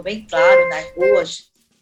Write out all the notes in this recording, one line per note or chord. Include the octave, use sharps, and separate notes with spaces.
C5
C5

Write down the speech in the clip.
bem claro nas ruas,